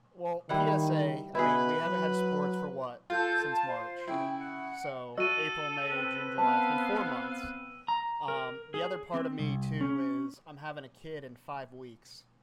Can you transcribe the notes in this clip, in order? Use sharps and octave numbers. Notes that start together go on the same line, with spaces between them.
D#3 G3 E4 F#5
B2 E4 G#4 B4
F#3
F4 A4 G6
A5
C5
C#3 E4 G5
F#5
F#4 A4 D#5 E6 D#7
C4 B4
B3 F5 A5
A#5
A#4
G#4
C4
C2
C#4